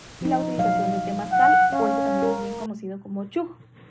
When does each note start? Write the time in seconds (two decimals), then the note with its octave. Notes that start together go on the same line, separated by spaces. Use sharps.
0.21 F3 D#4
0.58 B2 F#3 F5
1.32 F#5
1.73 C#4 F5
2.22 A#4